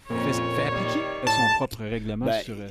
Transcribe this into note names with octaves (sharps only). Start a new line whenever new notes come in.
F2 A#2 C4 C#4 C#5
D#3 G3
A2 A5